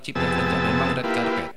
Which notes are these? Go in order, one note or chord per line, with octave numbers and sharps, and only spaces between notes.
F2 C3 B3 G#4 A5 E6
A#3 E4 F4 G4 B4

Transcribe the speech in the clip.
Cipta Kerja memang red carpet